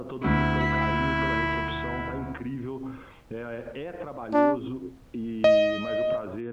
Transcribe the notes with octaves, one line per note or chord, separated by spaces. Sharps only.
D2 E4
D4
D#5